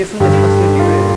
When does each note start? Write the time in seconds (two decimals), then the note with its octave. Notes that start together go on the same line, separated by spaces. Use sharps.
0.20 G2 D3 G3 G4
0.79 F4